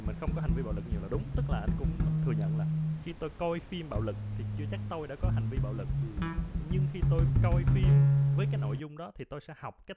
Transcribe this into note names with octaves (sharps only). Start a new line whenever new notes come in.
E3
D#3
E3
E3
E3
C3
C#3
E3
E3
E3
D#3
G#2
A2
C3
C#3
F#3
E3
E3
E3
C#3
C#3
C3
A2
C3
C3
C#3